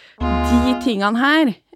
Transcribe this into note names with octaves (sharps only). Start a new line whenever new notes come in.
D2 G#3 B3 F4